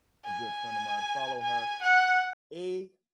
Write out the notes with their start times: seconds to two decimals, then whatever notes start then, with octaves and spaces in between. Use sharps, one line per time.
0.25 G#5
1.42 G#5
1.82 F#5